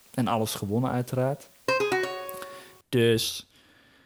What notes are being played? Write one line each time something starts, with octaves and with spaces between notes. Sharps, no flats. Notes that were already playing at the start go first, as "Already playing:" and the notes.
C5
G#4
F#4
C#5